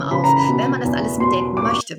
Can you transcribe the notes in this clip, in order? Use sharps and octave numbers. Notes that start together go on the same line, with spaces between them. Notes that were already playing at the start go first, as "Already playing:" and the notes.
Already playing: C#3 E3
C#3 B5
A#5
B5
B2
E2
B2 C6
D6
C#6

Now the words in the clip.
auf, wenn man das alles mitdenken möchte.